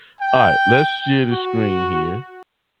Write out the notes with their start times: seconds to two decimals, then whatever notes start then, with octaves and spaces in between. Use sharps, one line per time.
0.20 G5
1.31 F#4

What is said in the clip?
All right, let's share the screen here.